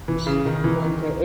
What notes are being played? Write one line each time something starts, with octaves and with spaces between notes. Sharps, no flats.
E3
C#3
D#3
E3
D#3